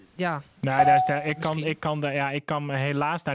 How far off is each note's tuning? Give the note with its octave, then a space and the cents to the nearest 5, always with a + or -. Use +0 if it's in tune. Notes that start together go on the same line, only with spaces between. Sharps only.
F#5 +15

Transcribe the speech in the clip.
ja, Nee, daar is ik, kan, ik, kan daar, ja, ik kan me helaas daar